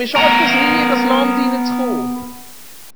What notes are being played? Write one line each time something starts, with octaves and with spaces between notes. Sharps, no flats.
B3 A#4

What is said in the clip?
Wir schaffen es nie, in das Land reinzukommen.